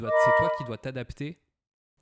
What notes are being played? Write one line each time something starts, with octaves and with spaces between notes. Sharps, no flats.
A#4 D#5 B5 D6